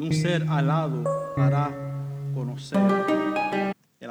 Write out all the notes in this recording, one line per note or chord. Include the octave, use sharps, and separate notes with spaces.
D#3
C#5
C#3
G3
G4
D#4
G#5
G3